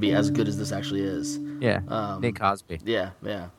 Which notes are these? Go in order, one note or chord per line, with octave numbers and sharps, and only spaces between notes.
C#3 D4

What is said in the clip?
be as good as this actually is. Yeah, Um, Nick Cosby. Yeah, yeah.